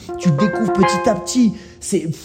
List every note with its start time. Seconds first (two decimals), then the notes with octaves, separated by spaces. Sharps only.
0.09 F4
0.23 C5
0.39 C5
0.53 F4
0.68 F4
0.83 C5 G#5 C6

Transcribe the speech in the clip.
Tu découvres petit à petit. C'est